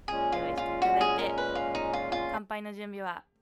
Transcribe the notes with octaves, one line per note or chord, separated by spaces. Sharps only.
A#2 G#3 C#4 G#4
F4
F4
F#4
G#4
A#4
B4
F4
D#4
F4
F4